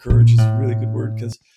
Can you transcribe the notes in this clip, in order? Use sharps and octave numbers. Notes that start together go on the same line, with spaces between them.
A#2
A2